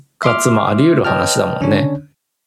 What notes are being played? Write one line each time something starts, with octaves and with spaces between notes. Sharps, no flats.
E5 C6 D6 F6
B4 C#5 D#5 G5 A5 F6
D3 C#4 D4 C#5